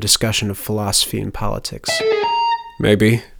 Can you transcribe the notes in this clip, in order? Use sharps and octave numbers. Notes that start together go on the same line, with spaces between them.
E5
A4
G#4
A#5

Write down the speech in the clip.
discussion of philosophy and politics. Maybe.